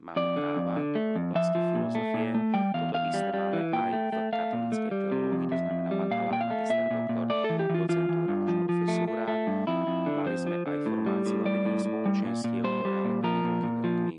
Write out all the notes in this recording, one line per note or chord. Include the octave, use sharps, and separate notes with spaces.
F2 D5
D3
F2
D3
A3
F2
F3 E5
F3
A#2
A3
A#2
A3
G3 G5
E2 F5
E2 F5
G3
G3
E3
A#2 G5
A3
A3
A3 F5
A#2
A3
G3
C3
F2
F2 E5
F2
G3
A#2 F5
A#2 G5
F5
A3
A#2 E5
A#2
A#2
A3 D5
A4
E3
G4
E3 F4
E3 F4
E3
G2
F3
F3
A3
A3
A3
G2
F2 E4
F2
D3
F2 C5
F3
D3
A2
G3
A2
G3 D5
A2
A2
G3
A#2
A#2
G3 C5
G3
A#2
F3 A#4
A#2
A#2
F3